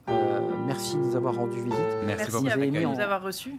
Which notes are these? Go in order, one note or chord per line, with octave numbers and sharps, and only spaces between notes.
A#2 G4 G5
G3
A#2
G3
A2 A4 A5